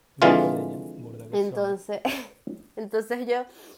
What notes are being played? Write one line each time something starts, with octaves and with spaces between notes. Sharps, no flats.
F2 D3 E3 G#3 F4